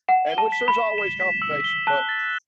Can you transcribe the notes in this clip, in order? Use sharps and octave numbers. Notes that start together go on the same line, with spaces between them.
F#5 E7
G7
A5
B6
B5
E7
E7
B6
E6
G7
A5 F#6
A6